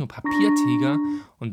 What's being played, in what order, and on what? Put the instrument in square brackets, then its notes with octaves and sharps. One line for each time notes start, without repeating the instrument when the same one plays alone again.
[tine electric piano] D4 A#5 C#6 A#6